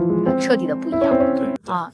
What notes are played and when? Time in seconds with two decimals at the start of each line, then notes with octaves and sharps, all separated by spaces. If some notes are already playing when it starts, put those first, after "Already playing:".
Already playing: E3 F3
0.09 G#3
0.26 C4
0.92 E4
1.01 C#4
1.11 C4
1.20 C#4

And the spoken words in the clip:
呃彻底的不一样对，啊。